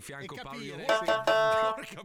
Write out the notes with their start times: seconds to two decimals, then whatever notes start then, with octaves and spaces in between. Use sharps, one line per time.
0.89 A3
1.08 A3
1.27 A3